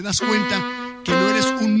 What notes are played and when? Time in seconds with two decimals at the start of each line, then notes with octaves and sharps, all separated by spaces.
0.20 B3
1.07 C4